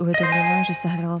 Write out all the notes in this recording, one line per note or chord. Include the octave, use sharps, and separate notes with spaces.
D#5
C5
G#5